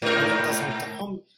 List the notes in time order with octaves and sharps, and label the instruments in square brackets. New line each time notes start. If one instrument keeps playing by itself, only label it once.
[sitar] G#2 A#4